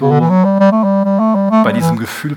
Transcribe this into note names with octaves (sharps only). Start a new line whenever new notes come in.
C#3
D3
E3
F#3
G3
G3
A3
G3
G3
A3
G3
A3
G3
E3